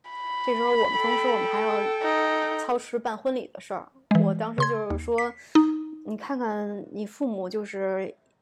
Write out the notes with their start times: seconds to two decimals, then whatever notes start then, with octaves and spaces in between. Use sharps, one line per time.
0.11 B5
0.97 A4 G5
2.03 D#4
4.11 E3 G#3
4.58 C#3 C6 G#6
4.90 D#2
5.18 B6
5.55 D#4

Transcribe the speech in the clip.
这时候我们同时我们还要操持办婚礼的事儿。我当时就是说，你看看你父母就是。